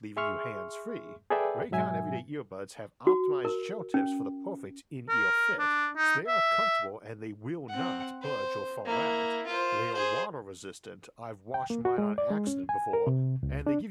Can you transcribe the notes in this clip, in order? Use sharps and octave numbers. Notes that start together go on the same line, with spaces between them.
G#4 E5 C6 C#6 F6
G#4 A4 B4 D5 E5 G5
G#2 B2 F#3 E5 G#5
F#4
A#4
C#4
A#4
D4
D#4
E5
C4 F#5
C5
A#3 E4
F4 C5
G#4 C5
G5
A#3
F#4
G#3
D5
G#3
C#4
G#5
A#4
C3
C#2
D4